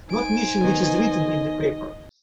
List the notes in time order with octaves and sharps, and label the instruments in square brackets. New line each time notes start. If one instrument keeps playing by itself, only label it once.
[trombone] D#4 [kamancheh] C5 G#5 [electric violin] D7
[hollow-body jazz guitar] D#3 B3 [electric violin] D#5